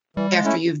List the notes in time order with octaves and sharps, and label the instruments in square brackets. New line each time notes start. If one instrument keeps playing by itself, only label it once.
[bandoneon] E3 [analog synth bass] G3
[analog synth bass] G#3
[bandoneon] A3 C#4 E4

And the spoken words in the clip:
after you've